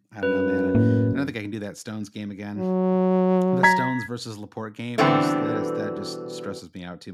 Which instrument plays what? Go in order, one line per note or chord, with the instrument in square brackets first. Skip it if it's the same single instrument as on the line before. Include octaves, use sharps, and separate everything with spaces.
[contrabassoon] F#2 [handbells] B4
[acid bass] A2 [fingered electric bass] A#3
[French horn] F#3
[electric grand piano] A#5 G#6 B6
[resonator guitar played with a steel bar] B2 D3 E3 G3 B3 C4